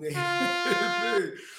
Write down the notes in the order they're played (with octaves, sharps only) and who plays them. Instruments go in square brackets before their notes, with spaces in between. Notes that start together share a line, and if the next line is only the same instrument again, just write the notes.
[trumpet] F4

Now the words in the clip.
they big.